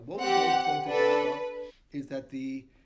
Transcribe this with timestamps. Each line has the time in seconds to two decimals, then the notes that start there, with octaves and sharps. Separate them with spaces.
0.19 C4 G4 F#5
0.87 D4 A4 B4